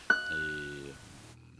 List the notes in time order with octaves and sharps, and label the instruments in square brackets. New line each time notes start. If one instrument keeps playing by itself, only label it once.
[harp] F#6